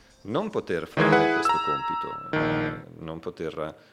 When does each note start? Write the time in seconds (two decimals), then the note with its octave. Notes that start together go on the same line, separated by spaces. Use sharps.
0.97 D#3 E3 G#3 G#6
1.12 E4 G#4 B4 F#5
1.45 A#5 E6
2.33 A#1 D#3